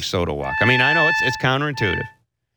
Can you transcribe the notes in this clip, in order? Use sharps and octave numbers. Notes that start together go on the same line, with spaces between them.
A5
A5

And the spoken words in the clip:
Soto walk. I mean, I know it's it's counterintuitive,